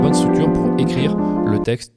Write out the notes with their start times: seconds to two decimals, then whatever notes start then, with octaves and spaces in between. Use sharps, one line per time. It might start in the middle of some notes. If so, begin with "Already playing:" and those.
Already playing: F3 G3 B3
0.10 D4
0.28 G4
0.46 F3
0.65 B3
0.83 F3
1.00 G#3
1.18 D4
1.36 F4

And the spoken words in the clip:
bonne structure pour écrire le texte